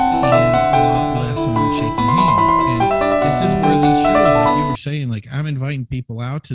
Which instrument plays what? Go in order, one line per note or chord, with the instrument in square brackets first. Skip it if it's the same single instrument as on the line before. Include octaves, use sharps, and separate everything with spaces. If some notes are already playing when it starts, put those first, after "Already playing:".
Already playing: [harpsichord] C4 [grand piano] F#5 G5 A5
[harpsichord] E3
[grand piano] D5
[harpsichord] D3 [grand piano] E5
[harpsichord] C4 [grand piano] F#5
[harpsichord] D3 [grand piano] G5
[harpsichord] D3
D3
E4
[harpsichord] D3 [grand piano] B5
[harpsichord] E4
[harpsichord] B3 [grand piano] B5
[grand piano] C6
[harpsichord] E3 [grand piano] B5
[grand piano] C6
[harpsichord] E3 [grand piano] B5
[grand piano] C6
[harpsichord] E4 [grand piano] B5
[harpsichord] G3 [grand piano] G5
[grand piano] E5
[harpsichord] D4 [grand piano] D5
[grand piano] E5
[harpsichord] B2 [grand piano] F#5
[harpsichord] G3
[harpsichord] D3 [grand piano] G5
[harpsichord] D4 [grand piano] F#5
[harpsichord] D3 [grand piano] E5
[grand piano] D5
[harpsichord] D3 [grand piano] E5
[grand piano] A5
[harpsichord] B3 [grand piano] B5